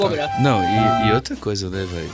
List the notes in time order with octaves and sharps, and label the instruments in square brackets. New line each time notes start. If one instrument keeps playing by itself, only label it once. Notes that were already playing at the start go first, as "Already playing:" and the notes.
[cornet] G5
[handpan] A#2 E5